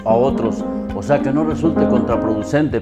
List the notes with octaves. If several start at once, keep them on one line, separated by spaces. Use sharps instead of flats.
G3 A#3
A#3
G#3 C4
G#3 C4
A#3 D4
G#3 C4
G#3 C4
A#3 D4
C4 D#4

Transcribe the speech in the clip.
o a otros. O sea, que no resulte contraproducente